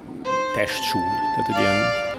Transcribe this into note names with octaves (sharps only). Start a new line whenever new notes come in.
C5
A5
D5 F5